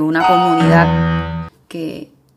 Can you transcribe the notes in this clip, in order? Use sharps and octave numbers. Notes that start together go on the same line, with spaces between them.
F#5 A#5 D#6
E2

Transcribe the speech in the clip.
una comunidad que,